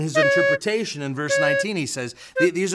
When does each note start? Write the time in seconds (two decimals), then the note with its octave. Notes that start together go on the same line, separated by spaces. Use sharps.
0.15 D#5
0.23 C#5
1.29 C#5
2.36 C5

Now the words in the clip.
his interpretation in verse 19, he says, These